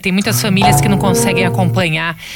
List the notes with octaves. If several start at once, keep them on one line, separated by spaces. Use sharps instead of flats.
B2
A1 C#3 E3 F#5 A5
C3 A#3
A#2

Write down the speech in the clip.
Tem muitas famílias que não conseguem acompanhar